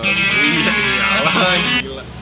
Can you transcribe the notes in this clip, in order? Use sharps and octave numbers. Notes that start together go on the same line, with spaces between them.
G3
G3
G#3
A#3
A3
G#3
G3
F#3
F3
F#3
G#3
B3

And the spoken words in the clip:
tapi PUBG. Iya iyalah gila.